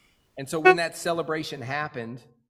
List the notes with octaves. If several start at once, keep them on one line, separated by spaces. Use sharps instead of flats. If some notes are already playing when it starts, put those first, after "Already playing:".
F#4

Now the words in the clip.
And so when that celebration happened,